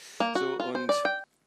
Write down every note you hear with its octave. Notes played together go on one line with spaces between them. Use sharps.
A#3
F#4
F4
C5
D5
G5